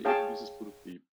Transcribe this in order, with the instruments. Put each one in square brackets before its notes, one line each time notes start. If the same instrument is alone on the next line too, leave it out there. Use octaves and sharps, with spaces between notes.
[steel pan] G#4 C#5 F5 G5 A5